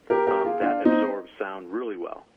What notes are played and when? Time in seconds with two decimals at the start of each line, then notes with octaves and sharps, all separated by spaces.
0.10 G4 A#4
0.27 G4 A#4
0.45 F4 G#4
0.62 D4 F4
0.85 C4 D#4